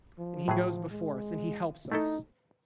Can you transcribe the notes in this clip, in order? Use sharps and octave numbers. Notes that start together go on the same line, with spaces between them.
F3
A2 F#3 G#4
G#3
A3 D#4 E4 A4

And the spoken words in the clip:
and he goes before us and he helps us.